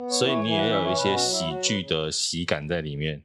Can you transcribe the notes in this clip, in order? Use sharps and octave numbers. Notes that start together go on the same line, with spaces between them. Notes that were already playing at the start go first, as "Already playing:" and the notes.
Already playing: B3
C#5
E3
C#5
E3 G#5
F#5
C#4 E5
C#5
B2 B4
F#4
F#3
E4
F#3 F#4
B4
C#3